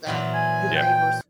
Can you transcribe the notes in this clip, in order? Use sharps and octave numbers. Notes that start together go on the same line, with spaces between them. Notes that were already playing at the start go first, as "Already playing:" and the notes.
A#2 E3 F#3
G#5
G5